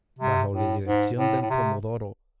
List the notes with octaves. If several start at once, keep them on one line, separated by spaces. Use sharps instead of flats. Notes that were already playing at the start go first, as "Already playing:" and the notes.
C3
A2
G#2
A2
A2
C3